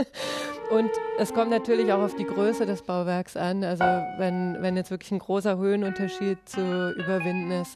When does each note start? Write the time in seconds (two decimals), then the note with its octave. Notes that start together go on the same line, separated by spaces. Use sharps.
0.17 D4 D5
0.58 A4 A#4
1.28 C4 A4
1.68 F#4 A#4
2.10 C#4 A#4
3.81 F#5
5.85 F#4
6.54 C4
6.72 F#6
6.99 C#5
7.20 G#5
7.40 C4